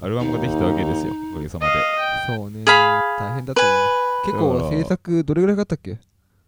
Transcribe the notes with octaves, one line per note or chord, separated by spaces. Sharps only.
D#2 D#4
D#5 F5
G5
G#4 F5 B5
B4 G#5